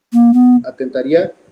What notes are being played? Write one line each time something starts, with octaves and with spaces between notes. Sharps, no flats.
A#3
B3